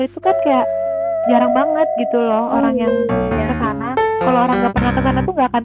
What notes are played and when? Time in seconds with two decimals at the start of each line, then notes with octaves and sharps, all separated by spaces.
0.24 C#5 E5
1.24 D#5 F#5
2.50 C#4
2.87 C5
3.09 B1
3.31 D#2
3.62 C#3
3.97 A4
4.21 F3
4.52 G3
4.77 C2 G2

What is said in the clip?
itu kan kayak jarang banget gitu loh orang yang Iya. ke sana. Kalau orang nggak pernah ke sana tuh nggak akan